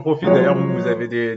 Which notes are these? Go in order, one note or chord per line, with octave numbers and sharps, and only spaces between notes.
F3 F#3 G#3 C#5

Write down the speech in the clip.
profite d'ailleurs, vous, vous avez des,